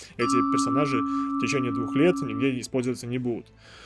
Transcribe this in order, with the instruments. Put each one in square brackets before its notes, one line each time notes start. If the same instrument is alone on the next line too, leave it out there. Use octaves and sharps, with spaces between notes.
[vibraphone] C#4 D6 E6